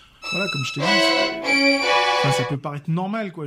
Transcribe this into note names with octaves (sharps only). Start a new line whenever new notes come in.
E6
E4 C5 C#5 E5 F#5
C#4 D7
F#4 B4 D5 G#5